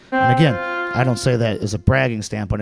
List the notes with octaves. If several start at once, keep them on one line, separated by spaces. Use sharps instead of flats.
C4
F4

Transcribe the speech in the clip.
And again, I don't say that as a bragging standpoint.